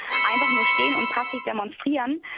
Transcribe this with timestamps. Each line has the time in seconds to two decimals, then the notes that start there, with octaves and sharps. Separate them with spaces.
0.10 B5 C6 E6 C#7